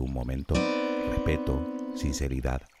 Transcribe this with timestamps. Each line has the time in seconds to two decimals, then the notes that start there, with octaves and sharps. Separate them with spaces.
0.54 B3 C4 D#4 D5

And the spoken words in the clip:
un momento. Respeto, sinceridad,